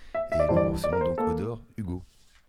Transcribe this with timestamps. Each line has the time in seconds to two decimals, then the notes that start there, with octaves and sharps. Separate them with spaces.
0.14 E5
0.32 E5
0.39 D5
0.49 G2 E3 G3 C5
0.56 D5
0.84 D5
0.93 A#4
1.01 C5
1.18 A#3 A4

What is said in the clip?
Et nous recevons donc Odor Hugo.